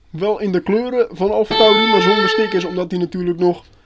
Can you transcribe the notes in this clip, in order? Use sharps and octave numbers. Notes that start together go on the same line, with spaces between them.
A4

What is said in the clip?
Wel in de kleuren van Alfa Tauri, maar zonder stickers. Omdat hij natuurlijk nog